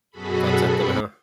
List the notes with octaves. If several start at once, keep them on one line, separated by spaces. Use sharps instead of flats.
F#2 B2 F#4 G#4 A4 B5
C4 B5 C#7